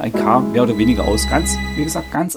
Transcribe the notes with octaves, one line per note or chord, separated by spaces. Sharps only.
G#3 E4 F#4
C2 G#4 B6